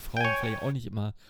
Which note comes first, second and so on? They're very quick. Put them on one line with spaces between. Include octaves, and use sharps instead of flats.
G5 G#5 C#5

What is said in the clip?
Frauen vielleicht auch nicht immer